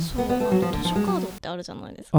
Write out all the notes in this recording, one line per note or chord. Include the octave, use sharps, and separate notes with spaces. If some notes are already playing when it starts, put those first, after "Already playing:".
B3
B3
A3
F#3
F3
D3
F3
G#3
F#3